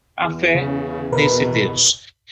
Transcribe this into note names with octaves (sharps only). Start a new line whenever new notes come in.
E2
C#3
B2 A#4 B4